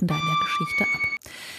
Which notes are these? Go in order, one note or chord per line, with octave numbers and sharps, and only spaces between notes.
D6
C#7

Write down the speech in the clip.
denn da in der Geschichte ab?